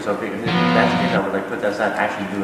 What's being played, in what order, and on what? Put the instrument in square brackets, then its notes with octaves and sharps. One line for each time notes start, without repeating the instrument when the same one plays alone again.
[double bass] F3 B3 [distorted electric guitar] F#3 F4